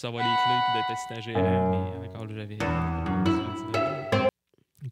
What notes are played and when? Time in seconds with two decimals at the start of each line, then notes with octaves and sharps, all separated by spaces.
0.18 F#5 B5
1.35 F#2
2.60 E2
3.06 F#2
3.26 E4
3.74 E5
4.12 C4